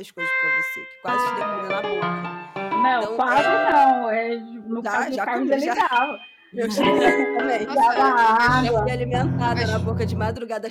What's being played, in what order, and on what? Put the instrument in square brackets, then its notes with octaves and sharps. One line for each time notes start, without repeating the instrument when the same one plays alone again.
[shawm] C5
[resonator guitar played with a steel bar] B3
A#3
D#5
D5
G#4
F3
A5
G3
E4
[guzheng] G4 E5 F5
[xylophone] D#7 G7
[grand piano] C#4 F4 G#4 [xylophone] C#5 D5 [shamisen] B5
[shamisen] B4 [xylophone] G#6 B6 C7
[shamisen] E3 [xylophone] G6
[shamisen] E4 G#4
[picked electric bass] G1 D3
C2
F#2 A2 C3 F3
F#2 B2 F3